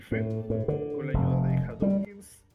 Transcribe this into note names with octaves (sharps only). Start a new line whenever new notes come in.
A2
A2
D3
F1
G3